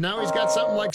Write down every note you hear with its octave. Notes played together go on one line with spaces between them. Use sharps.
D#3 C4 C#4 F5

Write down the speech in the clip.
now he's got something like